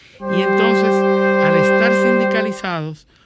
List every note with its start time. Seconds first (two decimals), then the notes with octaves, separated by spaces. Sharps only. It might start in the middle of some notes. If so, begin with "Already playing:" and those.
0.21 G3 G4 C5